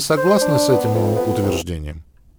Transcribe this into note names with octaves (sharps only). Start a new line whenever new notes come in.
C5
D4
B3
F2
B3
C2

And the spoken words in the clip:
согласны с этим утверждением?